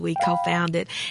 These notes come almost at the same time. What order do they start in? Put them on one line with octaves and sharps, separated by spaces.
G5 F5 B5